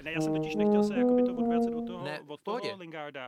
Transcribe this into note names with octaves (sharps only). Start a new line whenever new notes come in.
D#3
G#3
B3
A#3